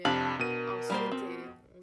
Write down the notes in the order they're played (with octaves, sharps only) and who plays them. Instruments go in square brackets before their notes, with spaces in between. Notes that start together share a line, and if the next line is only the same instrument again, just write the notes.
[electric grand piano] F2 C3 [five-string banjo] D4 F5 B5 [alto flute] A5
[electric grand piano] B2 D#7 [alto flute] A#4
[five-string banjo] G3 A#3 C5
C4